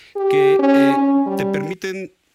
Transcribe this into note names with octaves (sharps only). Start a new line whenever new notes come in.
G4
C#4
C#4
G3